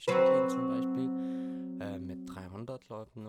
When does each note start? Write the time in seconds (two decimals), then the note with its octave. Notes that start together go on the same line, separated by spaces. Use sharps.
0.08 F#3 C4 B4